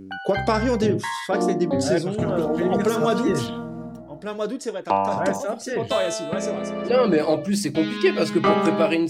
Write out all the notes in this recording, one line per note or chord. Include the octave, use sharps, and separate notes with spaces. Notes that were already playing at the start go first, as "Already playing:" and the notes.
G5 F#6
C2 G5 G6 C7
A2 C3 F3 G#3
A#5 C6 C#6 G#6 B6
F#3 A#3 D4 F4 F#4 D5
G2 C3 C#4
B1 E3 A#3
G2
A3
F2 G#3 D5
G#3
G3 G#4 D#5 D6